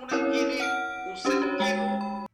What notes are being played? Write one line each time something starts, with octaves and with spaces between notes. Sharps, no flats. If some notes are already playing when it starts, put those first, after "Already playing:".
C4 C#4 E4 A#4 C#5
F#5 F6 D7
C#4 D4 G4 C5
F#4 C#5
G#3 G5 A6
B5